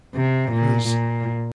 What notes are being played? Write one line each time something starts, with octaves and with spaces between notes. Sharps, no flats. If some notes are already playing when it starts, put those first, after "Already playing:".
C3
A#2
A#2